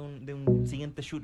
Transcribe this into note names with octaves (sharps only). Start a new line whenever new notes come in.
C2 B2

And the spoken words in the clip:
un, de un siguiente shoot,